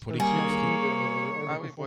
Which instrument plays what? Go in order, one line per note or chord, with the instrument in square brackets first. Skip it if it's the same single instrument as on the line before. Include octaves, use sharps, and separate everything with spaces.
[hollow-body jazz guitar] G3 [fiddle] A#3 [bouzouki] G#4 [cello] C#5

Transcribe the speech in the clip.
pour les clients Jérémy, free. euh, Ah oui, moi